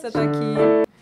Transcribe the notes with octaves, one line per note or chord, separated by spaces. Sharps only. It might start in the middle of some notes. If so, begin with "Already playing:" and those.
D3
A3 E4 A4 D5